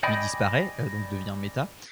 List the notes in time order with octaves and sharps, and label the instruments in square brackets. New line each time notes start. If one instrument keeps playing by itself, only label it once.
[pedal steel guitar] D5 D#5 G5 G#5 B5